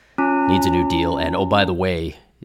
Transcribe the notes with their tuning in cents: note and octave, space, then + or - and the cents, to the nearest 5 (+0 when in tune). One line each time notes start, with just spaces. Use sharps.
C#4 +0 F4 +20 A#5 -40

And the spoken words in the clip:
needs a new deal. And oh, by the way,